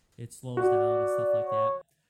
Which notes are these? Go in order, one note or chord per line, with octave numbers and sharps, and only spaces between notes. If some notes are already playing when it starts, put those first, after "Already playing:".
F#4 D5
C#5